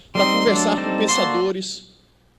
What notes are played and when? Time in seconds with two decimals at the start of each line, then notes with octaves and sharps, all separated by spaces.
0.15 G3 C4 D#4 C6
0.47 F#3 A3 D4 A4 D5
0.77 G3 C4 D#4 A4 C5
1.08 A#3 F#4 A4 D5 C6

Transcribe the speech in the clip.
para conversar com pensadores,